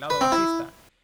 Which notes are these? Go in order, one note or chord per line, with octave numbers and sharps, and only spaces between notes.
B4
C4
E4